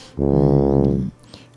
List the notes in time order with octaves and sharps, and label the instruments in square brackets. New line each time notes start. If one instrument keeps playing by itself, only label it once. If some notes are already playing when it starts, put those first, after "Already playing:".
[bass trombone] C#2